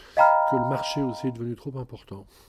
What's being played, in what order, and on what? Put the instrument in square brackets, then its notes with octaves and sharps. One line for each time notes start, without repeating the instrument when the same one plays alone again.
[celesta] D#5 F5 G5 A#5 B5 F6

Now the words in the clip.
que le marché aussi est devenu trop important.